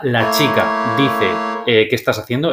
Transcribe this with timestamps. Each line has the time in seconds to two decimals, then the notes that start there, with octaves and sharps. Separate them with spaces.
0.19 A3 A#3 E4 C#5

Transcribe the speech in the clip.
La chica dice, eh, ¿qué estás haciendo?